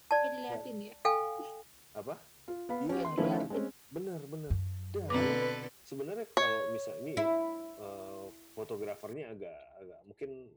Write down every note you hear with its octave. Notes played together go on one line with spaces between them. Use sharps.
D5 A5
A4 F5 G5 G#5
F4
B3 F5 B5
C#4 G4
C6
D#3 F3 A3 C#4 E4
G#3 C4 C#4
F#2
B2 D3 C4 A4 B4 D6
C#5
E4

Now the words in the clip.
kayak diliatin ya Apa? Iya benar, diliatin benar, benar. Dan sebenarnya kalau misal ini eh, fotografernya agak agak mungkin